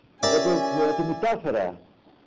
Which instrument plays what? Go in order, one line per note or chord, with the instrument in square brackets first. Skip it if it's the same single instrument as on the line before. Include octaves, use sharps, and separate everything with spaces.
[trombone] C#4 [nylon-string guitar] G4 A#4 [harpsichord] D5 E5 D6 [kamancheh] G#5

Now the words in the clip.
этот, эта метафора